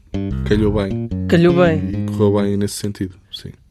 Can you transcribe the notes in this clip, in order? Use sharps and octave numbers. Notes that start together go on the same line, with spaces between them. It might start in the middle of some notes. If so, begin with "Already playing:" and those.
G2
C2
F1
A#2
F#2
C#3
F#2
G#2